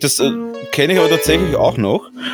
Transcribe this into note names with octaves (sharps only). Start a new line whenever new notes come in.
A#3
C#5
A4 B4 D5 G#5 A5
C#2 E3 A3 G#4 C#5
A#1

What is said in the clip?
Das äh, kenne ich aber tatsächlich auch noch.